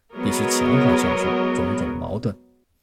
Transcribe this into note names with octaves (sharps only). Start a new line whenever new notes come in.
F#3 G#3 B3 A#4 C#5 D#5